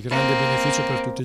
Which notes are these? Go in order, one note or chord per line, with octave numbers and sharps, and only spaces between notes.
A#3 C4